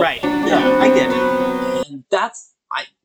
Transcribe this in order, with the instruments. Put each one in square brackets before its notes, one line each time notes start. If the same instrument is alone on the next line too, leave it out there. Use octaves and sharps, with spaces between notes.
[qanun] F#3 [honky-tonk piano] D4
[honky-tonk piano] D4
[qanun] B3 F#4 B4
[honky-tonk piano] C4
[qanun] F#3 [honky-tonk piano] C4
[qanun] B3 F#4 B4
F#3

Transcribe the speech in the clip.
right? Like, No, yeah, I get it. And that's I